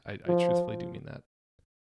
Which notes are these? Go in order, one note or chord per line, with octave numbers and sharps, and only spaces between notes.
F3